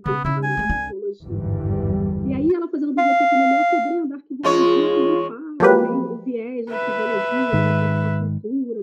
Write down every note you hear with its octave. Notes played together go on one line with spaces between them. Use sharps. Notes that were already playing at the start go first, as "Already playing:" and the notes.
C#3 B3
C#3 D#4 E4
G#5
G#3 A3
C2 D4
G#1 E2 G2 D3 E3 G3
F5
E2 G#3 F4 C#5
F3 F#3 G#3 A#3 G4 B4
B4 E5
G#2 D#3 G#3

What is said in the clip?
que parar na arquivologia. E aí, ela fazendo biblioteconomia, ela falou, Brenda, a arquivologia também fala, tem o viés da arquivologia voltado para a cultura,